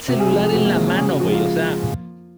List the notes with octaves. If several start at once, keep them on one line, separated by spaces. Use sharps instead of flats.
C3 F#4
G#4
F3 G#3 F#4
G#4
C3 F#4
A#3
F3 G#3
C#4
C#3 G#4
F#4
F3 G#3 F#4
F4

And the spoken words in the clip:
celular en la mano, güey, o sea,